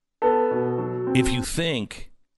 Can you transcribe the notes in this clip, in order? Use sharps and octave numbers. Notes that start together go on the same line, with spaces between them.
B3 A4 A5
B2
F#3
C4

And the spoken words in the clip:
If you think